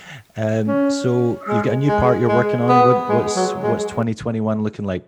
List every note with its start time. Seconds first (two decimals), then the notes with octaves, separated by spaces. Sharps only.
0.68 C#4
1.48 G#3
1.88 G#3
2.28 G#3
2.69 B3
3.09 G#3
3.36 F#3
3.63 G#3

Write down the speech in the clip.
Um, so you've got a new part you're working on. What what's what's 2021 looking like?